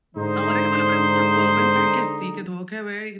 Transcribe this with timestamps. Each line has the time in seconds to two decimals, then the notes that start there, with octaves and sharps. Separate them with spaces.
0.17 G#2 D3 G#3 D#4 C5